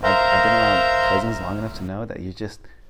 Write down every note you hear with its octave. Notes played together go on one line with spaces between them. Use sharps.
A#4 C5 E5 F5 A#5